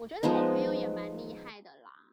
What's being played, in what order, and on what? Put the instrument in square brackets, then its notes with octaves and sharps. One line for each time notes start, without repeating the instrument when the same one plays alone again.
[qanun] F3 G#3 B3 D#4